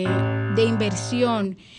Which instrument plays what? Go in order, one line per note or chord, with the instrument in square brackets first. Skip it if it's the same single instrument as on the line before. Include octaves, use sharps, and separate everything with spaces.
[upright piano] A1